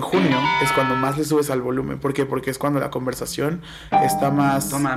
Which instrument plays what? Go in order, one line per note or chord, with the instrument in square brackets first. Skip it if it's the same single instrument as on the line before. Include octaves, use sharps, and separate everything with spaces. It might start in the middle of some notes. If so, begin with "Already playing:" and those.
[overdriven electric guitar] E3 C#4
[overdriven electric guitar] D4 [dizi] B5
[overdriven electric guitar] G4 A#5
[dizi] E6
[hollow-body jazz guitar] G#2 D3 D#3 G3 G5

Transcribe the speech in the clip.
junio es cuando más le subes al volumen. ¿Por qué? Porque es cuando la conversación está más... Toma